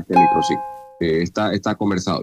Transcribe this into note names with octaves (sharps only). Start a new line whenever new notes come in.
C5 G#5